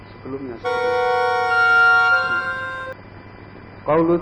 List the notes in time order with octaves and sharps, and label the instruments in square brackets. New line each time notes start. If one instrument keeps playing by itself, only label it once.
[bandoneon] A#4 F#5 C#6 [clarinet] B4
[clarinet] F6
[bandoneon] C5